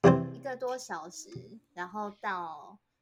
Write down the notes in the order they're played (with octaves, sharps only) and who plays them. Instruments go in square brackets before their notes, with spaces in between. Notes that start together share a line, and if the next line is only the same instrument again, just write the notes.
[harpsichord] C3 E3 C4 C5